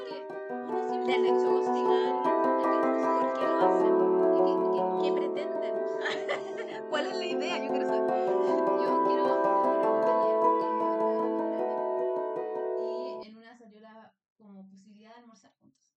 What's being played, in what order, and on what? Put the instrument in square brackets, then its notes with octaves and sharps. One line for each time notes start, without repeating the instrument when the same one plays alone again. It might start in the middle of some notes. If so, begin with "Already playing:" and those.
Already playing: [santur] G4 D#5
D#4
G4 D#5
B3
F#4 A4
B3
F#4 A4
B3
F#4 A4
B3
F#4 A4
C4
E4 G4 D#5
C4
E4 G4 D#5
C4
E4 G4 D#5
C4
E4 G4 D#5
F#3
A3 E4
F#3
A3 E4
F#3
A3 E4
F#3
A3 E4
D#4
G4 D#5
D#4
G4 D#5
D#4
G4 D#5
D#4
G4 D#5
A3
C4 F#4
A3
C4 F#4
A3
C4 F#4
A3
C4 F#4
G3
C4 E4
G3
C4 E4
G3
C4 E4
G3
C4 E4
A3
E4 B4
A3
E4 B4
A3
E4 B4
A3
E4 B4
D#4
F#4 B4 D#5
D#4
F#4 B4 D#5
D#4
F#4 B4 D#5
D#4